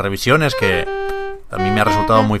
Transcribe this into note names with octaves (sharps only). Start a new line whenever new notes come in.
C5
A#4
G4
G4
F#4
D#4
C4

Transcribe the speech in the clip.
revisiones, que a mí me ha resultado muy